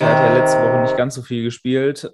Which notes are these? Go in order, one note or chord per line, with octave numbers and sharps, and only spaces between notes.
C3 D#3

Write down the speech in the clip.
Er hat ja letzte Woche nicht ganz so viel gespielt.